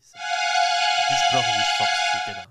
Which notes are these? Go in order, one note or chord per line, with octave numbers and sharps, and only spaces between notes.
F5 F#5 G#5 F#6